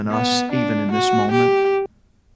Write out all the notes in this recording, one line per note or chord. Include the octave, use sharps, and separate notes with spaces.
B3
D4
F#4
G4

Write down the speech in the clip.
and us even in this moment?